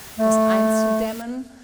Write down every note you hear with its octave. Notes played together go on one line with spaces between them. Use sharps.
A3